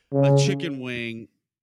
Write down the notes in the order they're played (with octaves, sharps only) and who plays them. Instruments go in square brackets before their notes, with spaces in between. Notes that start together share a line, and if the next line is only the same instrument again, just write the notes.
[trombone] C#3